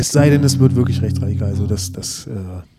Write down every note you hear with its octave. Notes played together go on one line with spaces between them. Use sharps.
F#2 C3 C4 C#4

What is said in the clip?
es sei denn, es wird wirklich recht radikal. Also das, das, äh,